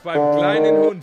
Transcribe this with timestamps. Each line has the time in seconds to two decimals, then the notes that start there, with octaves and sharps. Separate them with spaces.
0.15 D3
0.54 D#3